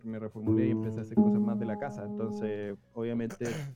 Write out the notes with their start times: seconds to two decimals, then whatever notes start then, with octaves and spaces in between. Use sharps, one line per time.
0.47 A2
1.17 G#3